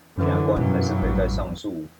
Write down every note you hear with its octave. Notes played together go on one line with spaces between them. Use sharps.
F#2 D3 E3
G2 B2 F#3 G3
A1 E2